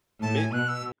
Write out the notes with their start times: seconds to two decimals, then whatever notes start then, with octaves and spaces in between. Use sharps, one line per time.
0.22 A2 A5
0.38 G#5
0.52 B2 F#6
0.68 E6